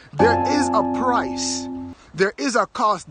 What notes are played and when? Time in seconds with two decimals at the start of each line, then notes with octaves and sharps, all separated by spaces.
0.19 F#2 C4 F4 D5 G#5 A5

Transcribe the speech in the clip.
There is a price. There is a cost.